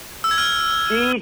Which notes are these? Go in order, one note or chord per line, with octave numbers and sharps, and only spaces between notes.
E6
G#6
F6